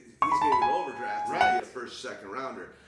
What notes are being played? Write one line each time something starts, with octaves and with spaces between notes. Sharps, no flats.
C#6
B5
A5
B5
G#5
F#5